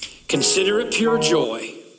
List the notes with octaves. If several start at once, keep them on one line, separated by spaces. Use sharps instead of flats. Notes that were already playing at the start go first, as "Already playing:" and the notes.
F#2 F#3 D#4 G#4 B4 F#5
F2 F3
D#2 D#3 A#4 D#5 F#5 B5